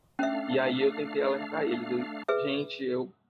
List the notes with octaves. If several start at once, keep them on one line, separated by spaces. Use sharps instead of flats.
A3 C#4 D4 E5 F5
G#4 B4 E5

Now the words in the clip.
E aí, eu tentei alertar eles. Eu, gente, eu